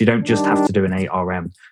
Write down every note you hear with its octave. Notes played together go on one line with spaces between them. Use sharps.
D#3 G3 D4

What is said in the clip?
You don't just have to do an 8RM